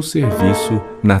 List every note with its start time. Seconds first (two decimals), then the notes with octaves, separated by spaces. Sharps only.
0.23 G#3
0.31 A3
0.39 A#3
0.47 A4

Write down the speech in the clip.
serviço na